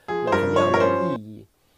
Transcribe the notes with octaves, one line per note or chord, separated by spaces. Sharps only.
F3 G#4
C5
G2 A#4
F3 C#5
A#4
C#4 C5